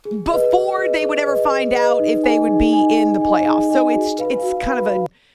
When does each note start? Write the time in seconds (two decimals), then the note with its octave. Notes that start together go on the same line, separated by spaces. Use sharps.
0.05 G#4
0.30 B4 D#5
0.54 G#4
0.78 B4 D#5
1.02 G#4
1.27 B4 D#5
1.51 G#4
1.75 B4 D#5
1.99 D#4
2.24 G#4 D#5 G#5
2.48 D#4
2.73 G#4 D#5 G#5
2.97 D#4
3.21 G#4 D#5 G#5
3.46 D#4
3.69 G#4 D#5 G#5
3.94 F#4
4.18 B4 F5 B5
4.42 F#4
4.67 B4 F5 B5
4.91 F#4